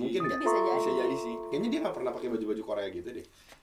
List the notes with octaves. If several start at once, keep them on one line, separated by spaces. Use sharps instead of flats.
D#6 A6
F4 A4 E5 A#5 C6 C#6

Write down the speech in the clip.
Mungkin nggak? Bisa jadi. bisa jadi sih Kayaknya dia nggak pernah pakai baju-baju Korea gitu deh.